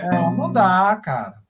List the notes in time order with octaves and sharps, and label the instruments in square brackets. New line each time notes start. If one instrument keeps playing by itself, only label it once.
[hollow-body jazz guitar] B2 F#3 C4 D#5 A5